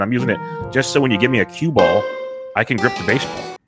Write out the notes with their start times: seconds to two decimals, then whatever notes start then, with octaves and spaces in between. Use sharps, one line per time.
0.19 D#3 E3 G3 A#4
0.61 F2 G#2 B2 F3
1.08 F3
1.79 C5
2.78 G4
2.96 G#3
3.09 E2
3.22 E3
3.37 F#4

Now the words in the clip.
I'm using it just so when you give me a cue ball, I can grip the baseball.